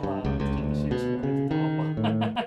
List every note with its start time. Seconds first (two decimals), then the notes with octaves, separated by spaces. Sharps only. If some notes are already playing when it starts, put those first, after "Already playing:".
0.03 G2
0.25 C#2
0.40 C#2
0.58 D2
0.91 B2
1.23 C#3
1.51 D#3
1.97 A2